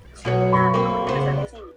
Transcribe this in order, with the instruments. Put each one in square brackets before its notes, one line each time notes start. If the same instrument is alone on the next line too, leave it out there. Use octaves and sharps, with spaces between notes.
[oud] B2 F#4 C#5 [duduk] F#3
[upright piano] B5 C#6
[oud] A#3 C4
[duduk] C#3 [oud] B3 C5